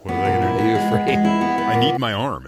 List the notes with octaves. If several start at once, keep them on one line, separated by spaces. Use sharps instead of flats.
B3
A#2
E4
B3
G#3
B3
G#3
E4
B3
B3
A#2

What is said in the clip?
What are they going to do? Are you afraid? I need my arm.